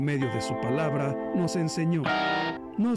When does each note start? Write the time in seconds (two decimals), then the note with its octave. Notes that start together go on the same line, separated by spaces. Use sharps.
0.22 A3 C4
2.06 E3 G3 D#4 A#4 F#5 F6